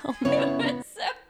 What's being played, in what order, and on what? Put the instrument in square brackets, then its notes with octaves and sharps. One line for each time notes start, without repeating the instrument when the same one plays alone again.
[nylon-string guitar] C#3 E4 C#5 [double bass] B3